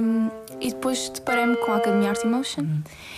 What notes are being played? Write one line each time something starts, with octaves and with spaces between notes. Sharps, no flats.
A3
C3
A#3 F5